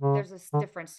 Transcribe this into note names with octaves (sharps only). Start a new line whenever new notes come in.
C#3
D3